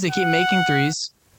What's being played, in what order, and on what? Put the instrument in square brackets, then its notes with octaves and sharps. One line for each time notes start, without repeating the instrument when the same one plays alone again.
[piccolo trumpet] F#5